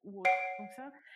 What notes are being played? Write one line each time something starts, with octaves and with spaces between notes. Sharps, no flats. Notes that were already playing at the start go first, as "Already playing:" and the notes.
C#5 F#5 C7 D7